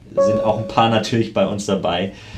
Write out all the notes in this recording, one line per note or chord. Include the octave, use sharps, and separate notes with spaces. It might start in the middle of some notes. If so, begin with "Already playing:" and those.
C#5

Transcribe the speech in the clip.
sind auch ein paar natürlich bei uns dabei.